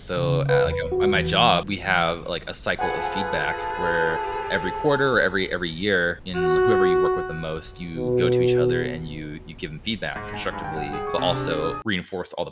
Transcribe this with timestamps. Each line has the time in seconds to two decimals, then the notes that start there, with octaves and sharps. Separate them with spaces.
0.16 C#3
0.49 B4
0.64 E2
0.92 F#4
1.14 E3
2.79 F3 G#4 A4 B4 F#5 G#5
6.34 F#4
7.96 B2
10.16 G#2
10.34 G#5
10.53 G2
10.64 G5
10.77 F#5
10.93 G#4
11.07 C#6
11.18 C3
11.35 D4
11.51 G#4
11.64 D#6